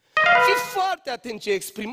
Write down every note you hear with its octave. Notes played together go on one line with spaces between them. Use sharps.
D#5
F5
B4